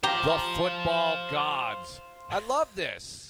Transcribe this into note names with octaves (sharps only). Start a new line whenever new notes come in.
G4 C5 F5 A#5